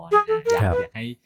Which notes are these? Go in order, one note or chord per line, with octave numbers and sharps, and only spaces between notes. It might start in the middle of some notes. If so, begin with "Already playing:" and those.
G#4
A4
A#4
B4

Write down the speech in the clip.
นะฮะอยากอยากให้